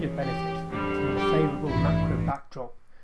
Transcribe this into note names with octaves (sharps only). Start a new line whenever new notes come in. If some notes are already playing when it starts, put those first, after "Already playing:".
Already playing: C#2 C#3 E3
G4
F2 D3 G3
G4
A1 G2 E3 E4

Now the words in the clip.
to benefit from the favourable macro backdrop,